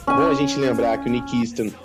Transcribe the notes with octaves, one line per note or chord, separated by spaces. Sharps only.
C#4 G#5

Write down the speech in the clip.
bom a gente lembrar que o Nick Easton